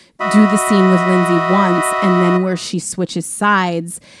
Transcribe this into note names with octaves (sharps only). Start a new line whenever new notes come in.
F#4 D#5 E5 B5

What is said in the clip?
do the scene with Lindsay once and then where she switches sides